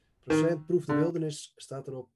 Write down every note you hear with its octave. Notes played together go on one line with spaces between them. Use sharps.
D#3
D3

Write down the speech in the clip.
procent. Proef de wildernis staat erop.